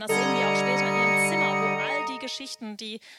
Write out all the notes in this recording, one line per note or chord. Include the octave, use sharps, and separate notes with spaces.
D3 G3 A4 D#5 A#5 D#6 G#6 C#7